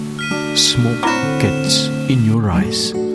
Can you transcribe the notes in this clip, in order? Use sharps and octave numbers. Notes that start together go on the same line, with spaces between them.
F6 B6 D#7
F#3 C4 E4 F#4 B5 D6 F6 E7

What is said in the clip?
Smoke gets in your eyes